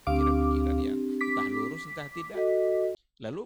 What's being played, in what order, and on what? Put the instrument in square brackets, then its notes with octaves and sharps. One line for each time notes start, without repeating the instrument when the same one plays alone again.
[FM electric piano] D2 F5 D6 [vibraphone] C4 D4 G4
[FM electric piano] D6 B6
[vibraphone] F#4 A4 D#5